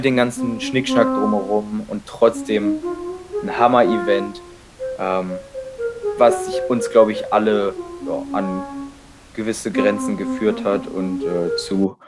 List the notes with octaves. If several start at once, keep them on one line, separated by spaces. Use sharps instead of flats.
A#3
C4
C#4
C4
C#4
D#4
F4
F#4
G#4
F#4
F4
C5
C#5
C5
A#4
G#4
F#4
C5
A#4
C#5
C5
G#4
F#4
F4
C#4
C#4
C4
C4
C4
A#3
C4
C#4
G#4
A#4